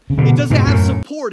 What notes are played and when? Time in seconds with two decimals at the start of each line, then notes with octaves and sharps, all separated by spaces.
0.10 C#3
0.18 B2 D3
0.50 G#2 B2
0.67 F#2 A2